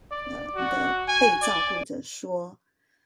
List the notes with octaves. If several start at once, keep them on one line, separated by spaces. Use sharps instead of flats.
D5
F#4
G#5
D5